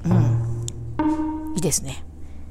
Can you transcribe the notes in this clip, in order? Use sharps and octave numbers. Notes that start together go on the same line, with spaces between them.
A#2
D#4